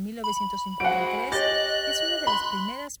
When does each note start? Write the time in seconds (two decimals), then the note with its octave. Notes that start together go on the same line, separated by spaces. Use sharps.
0.24 B5
0.80 G#3 C4 F#4 F#5 D7
1.32 G4 C#5 D#5 F#6 A6
2.27 B5 C6